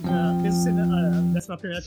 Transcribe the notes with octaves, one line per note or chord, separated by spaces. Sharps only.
F2 F3 G5